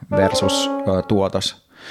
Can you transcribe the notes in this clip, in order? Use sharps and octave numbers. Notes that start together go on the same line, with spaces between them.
D4
A4
C4
C#4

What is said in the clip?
versus tuotos,